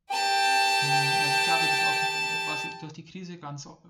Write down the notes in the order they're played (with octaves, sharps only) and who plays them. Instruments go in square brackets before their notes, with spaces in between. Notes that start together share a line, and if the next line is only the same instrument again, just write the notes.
[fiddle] G4 A5 [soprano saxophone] G5